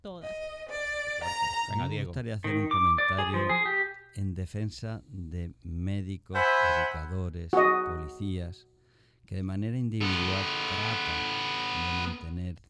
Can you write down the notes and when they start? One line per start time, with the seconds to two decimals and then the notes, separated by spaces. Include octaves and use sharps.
0.22 D#5
0.69 D5
1.24 A#5
2.44 D#3
2.71 D6
2.98 D5
3.19 G#4
3.34 F3
3.49 G#4
3.66 G4
6.34 C5 E5 F#5 G#5 B5
7.53 F#4 D#5
10.01 B3 A4